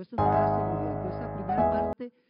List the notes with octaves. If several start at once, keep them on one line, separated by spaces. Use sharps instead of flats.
G#1 G#2 G#3 G#5
F#5
E5 G#5
F#5
E2 E3 G#3 E5 G#5